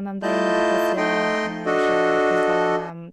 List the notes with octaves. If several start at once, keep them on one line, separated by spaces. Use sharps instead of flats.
A3 E4 F4 D#5 A5 G6
A3 D#4 D#5 G5 C6
D4 F#4 A4 D#5